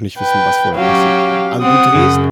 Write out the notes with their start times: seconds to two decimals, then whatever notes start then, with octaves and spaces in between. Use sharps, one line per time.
0.19 B4 G5
0.76 F#3 C#4 G4 F5
1.61 C4 F#5 D#6
1.92 F#2 C#3